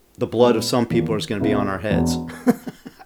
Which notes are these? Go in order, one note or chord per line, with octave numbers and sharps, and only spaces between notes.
A#2 G#3 B3
E2 D#3 A#3
C#2 B2 G#3 B3 E4
E1 E2 B2